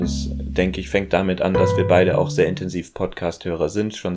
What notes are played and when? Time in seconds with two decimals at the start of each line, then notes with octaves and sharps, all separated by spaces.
0.02 C#2 G#3 B3
1.54 G2 A#2 E3 B4
2.13 D3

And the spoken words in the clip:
Das, denke ich, fängt damit an, dass wir beide auch sehr intensiv Podcast-Hörer sind, schon